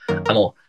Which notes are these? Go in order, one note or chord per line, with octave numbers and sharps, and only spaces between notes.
F#2 D#3 F#3 A#3 A#4
A#4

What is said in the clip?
あの、